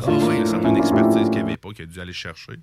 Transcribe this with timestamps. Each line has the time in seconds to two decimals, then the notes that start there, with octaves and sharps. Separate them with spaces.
0.07 A2 D4 F4
0.22 A#3
0.36 A2
0.50 F3
0.64 A2 C#4 E4
0.79 A#3 D4 F4
0.92 A2 E4 G4